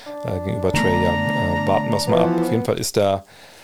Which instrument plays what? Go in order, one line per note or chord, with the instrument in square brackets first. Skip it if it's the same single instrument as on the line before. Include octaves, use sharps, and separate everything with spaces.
[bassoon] D4
[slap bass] D3 A3 B3 [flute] A#5
[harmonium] E3 F3 [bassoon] B3